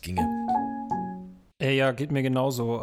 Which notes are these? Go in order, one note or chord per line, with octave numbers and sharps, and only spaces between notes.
A#3 G#5
F#5
C#4 G#5
F#3 G#5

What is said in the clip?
ginge. Äh, ja, geht mir genauso.